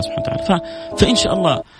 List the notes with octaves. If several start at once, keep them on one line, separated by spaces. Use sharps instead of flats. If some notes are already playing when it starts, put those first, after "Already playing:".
Already playing: E3 A3 D4
G#5
E3 G#3 B3 D4